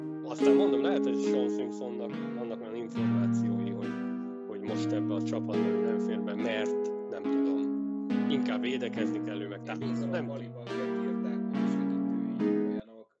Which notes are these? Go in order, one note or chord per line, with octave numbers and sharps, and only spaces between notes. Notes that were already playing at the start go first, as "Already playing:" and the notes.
Already playing: D#3 D#4 G4
G#3 C#4 G#4
G#3 D#4 G#4
C#3 E3 A#3
A#2 G3 A#3
G3 B3 E4 G4
A#2 A#3 D#4
G3 A#3 E4 G#4
G#3 B3 E4 G#4
G#3 C#4 E4 G#4
A#2 G#3 B3
B2 A#3 D#4
B2 A#3 E4
G3 A#3 E4 G4
C#3 G3 A#3 C#4 E4
E3 G#3 B3 D#4 G#4